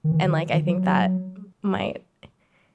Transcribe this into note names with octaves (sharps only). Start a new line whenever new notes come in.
D#3
E3
D#3
D#3
F#3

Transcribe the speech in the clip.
And like, I think that might,